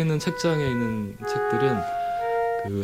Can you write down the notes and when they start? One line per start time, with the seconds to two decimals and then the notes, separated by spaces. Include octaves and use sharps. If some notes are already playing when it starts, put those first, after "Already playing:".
0.18 B4
1.20 F#4 G#4
1.75 F5
2.19 A#4